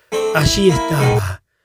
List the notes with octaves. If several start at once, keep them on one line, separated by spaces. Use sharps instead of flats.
A3 C4 D4 C5
E4
A#3 E4
G#2 B2 D#3 D#4